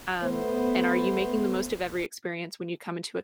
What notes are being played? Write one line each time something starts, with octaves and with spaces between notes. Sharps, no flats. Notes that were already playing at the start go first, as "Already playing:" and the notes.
A3 B3 C5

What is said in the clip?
um and are you making the most of every experience when you come into a